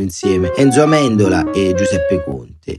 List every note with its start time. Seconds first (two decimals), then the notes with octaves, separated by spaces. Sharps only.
0.23 F#4
0.44 C5
0.63 F#5
0.87 D6
1.09 A2
1.24 D#4
1.47 C#5
1.75 C5
1.94 C#5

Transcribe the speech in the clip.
insieme, Enzo Amendola e Giuseppe Conte.